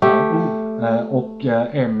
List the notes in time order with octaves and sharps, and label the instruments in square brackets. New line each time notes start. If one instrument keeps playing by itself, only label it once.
[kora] A3 G4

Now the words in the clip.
där. Oh. Eh, och eh, en